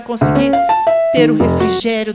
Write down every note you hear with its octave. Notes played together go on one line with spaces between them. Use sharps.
D2
C#4
F5
A5
E5
D#3
F1
F#4